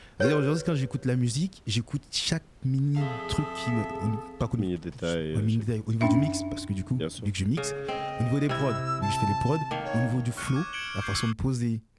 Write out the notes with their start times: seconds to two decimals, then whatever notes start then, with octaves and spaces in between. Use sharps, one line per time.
0.20 G4 B4 C#5
2.96 C4 G#4 A4 E5 F5
6.01 F#2 C#4 D4 E5
7.57 C#3
7.88 C4 D#5
8.49 C3 E4 E6
9.01 A5
9.71 D#3 A#3
9.84 C#5
10.37 C#6 F6 F#6 C#7
10.54 D6 G#6
10.73 G#6 C#7 D7 E7 F#7 G7
11.00 C#6 G6 C7
11.14 D6 E6 G#6 C#7 F#7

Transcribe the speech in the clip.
c'est-à-dire aujourd'hui, quand j'écoute la musique, j'écoute chaque mini truc qui. euh, Pas Mini détail. au, mini détail, au niveau du mix, parce que du coup, vu que je mixe, au niveau des prods, vu que je fais les prods, au niveau du flow, la façon de poser,